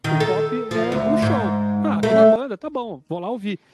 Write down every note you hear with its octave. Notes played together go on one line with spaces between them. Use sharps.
D#3
A4
F3
D2
G#2
A3